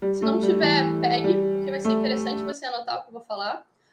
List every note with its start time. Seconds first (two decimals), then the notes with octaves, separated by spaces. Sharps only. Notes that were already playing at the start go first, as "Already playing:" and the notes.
0.02 G3
0.22 A3
0.43 G3
0.63 E3
1.24 G3
1.85 A3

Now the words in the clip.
Se não tiver, pegue, porque vai ser interessante você anotar o que eu vou falar.